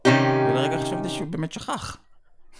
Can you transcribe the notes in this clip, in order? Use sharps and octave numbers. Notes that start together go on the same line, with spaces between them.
C3 D#3 C#4 D#4 G4